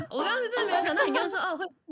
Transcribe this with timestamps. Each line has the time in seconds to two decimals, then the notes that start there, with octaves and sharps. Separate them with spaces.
0.19 F#3 B3 D5
0.57 D#3 G#3
0.71 C4 F5 G5
1.01 G4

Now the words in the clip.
我刚刚是真的没有想到，你刚刚说哦会，